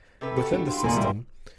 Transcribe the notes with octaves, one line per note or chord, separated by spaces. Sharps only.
C3 A4 B4
F#4 G4 A4
D4
F5 B5 C6
C2 A#2 D#3 A#3 D5 G#5
G3 E4 A#4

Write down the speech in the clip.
within the system.